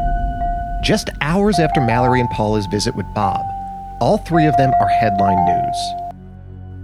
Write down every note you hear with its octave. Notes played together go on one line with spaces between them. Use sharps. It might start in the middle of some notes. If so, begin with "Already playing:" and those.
Already playing: F5
F5
F5
G5
A5
G5
A5
G5
F5
F5
F5
F5
F5
A5
G5
F5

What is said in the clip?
Just hours after Mallory and Paula's visit with Bob, all three of them are headline news.